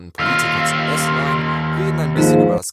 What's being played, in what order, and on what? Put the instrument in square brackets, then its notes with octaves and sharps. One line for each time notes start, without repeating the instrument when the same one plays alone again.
[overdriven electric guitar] D#2 F4 [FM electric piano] E6 F6
[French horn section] G#2 F3 [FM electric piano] A#3 D#4